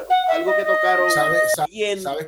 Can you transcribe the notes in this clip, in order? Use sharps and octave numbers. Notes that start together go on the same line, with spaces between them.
F#5
E5
D#5
D#5